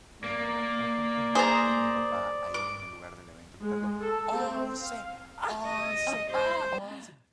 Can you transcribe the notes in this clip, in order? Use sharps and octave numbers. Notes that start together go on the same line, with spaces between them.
A#3 D5
G#4 C5 A#5
D6
G#3
A4
C4
F5
D#5
C5